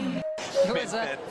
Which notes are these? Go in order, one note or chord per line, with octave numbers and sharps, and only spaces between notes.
D#5
C#5